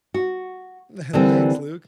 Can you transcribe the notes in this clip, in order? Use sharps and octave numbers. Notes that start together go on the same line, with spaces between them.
F#4
D3 E3 G3 A#3 C4